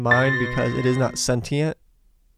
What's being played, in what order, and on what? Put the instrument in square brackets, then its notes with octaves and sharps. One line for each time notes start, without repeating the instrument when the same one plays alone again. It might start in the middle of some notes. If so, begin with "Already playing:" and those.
[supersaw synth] B2 C6 A#6 [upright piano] A6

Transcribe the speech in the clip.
mind because it is not sentient?